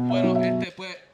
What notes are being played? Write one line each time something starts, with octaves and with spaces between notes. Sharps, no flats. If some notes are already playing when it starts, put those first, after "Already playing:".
Already playing: B2
E5
C#5
F#3
E5